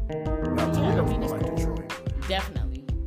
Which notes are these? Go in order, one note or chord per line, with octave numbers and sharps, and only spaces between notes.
D#3
D#4
E2
D#4
A1
D#3
G#3
D#3
E3